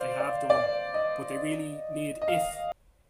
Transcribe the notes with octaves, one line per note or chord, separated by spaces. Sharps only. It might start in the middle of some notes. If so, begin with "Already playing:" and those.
Already playing: C5 D5 F5
D5
D5
D#5
D#5
F5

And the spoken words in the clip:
they have done, but they really need if